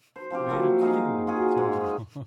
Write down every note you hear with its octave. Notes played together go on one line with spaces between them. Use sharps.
C5
F3 C4 F4 G4
A#2 F3 F#3 E4
D#4 F4 G#4 F5
F4 F#4 G#4
G#2